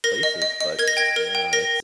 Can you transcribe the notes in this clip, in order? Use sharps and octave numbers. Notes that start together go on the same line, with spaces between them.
A#4 A#6
D#5
D#5
D#5
A#4 G#6
A#6
G5 G#6
A#4
G5
A#4 A#6